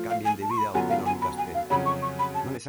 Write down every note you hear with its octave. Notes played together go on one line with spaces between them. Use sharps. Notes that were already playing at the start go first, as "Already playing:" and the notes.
Already playing: F3 A3 F4
F5
G#5
A5
C#6
B5
F#2 D3 F#3 B3 F4 G#5
F5
G#5
B5
G#5
F5
F2 C#3 F#3 C#4 F#4 B5
C#6
C#6
B5
A5